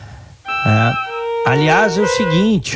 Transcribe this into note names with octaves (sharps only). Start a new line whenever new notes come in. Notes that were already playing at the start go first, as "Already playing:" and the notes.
G5 E6
A#4
F#4
B4 C5